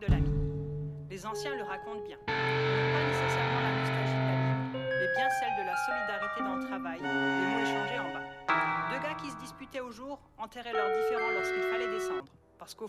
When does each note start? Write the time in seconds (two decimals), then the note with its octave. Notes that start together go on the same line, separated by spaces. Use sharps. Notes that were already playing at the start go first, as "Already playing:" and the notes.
0.08 D3 C#4
1.31 G#4
2.28 C3 A4
4.74 C5
4.91 G#6
5.16 G5
5.31 G6
5.47 G#5
5.73 F6
5.91 D#5
6.22 D6
6.40 C4
7.01 C#3 F#5 A5 A#5
8.49 D#3 E3 E4
10.73 A4 F#5 F6
11.16 F#4 E5 D6 G6 C7